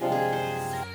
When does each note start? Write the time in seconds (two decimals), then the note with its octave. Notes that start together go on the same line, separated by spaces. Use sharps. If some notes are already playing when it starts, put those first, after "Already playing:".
Already playing: C3 F3 G#3 D4 F4
0.12 G#4
0.33 C5